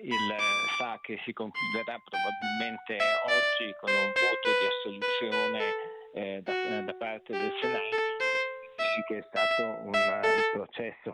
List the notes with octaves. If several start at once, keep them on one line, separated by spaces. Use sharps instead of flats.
B5
D6
C6
G5
F#5
E5
D5
C5
C5
B4
B4
B4
A4
F#4
G4
A4
A4
C5
E5
E5
E5
A4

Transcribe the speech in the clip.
il, sa che si concluderà probabilmente oggi con un voto di assoluzione eh, da, eh, da, parte del Senato che è stato un uh, processo